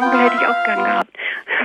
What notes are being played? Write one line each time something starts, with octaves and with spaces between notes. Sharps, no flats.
B3 F4 G5
F5
E5
F5
B3 F4